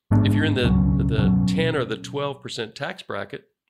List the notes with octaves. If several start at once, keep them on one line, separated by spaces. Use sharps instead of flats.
G#2 G#3 B3 D4
C#2 B2 F#3 C#4
B2 F#3 C#4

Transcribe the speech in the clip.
If you're in the, the 10 or the 12% tax bracket,